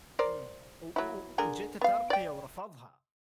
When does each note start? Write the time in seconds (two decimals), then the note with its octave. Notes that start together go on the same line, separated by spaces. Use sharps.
0.19 A#4 C5 D5
0.96 F#3 E4
1.38 D3 G#4 A#4
1.81 B3 F5
2.10 D5 G5